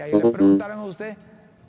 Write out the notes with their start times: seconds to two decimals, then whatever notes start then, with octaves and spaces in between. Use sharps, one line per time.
0.12 G#2
0.23 A#2
0.39 G2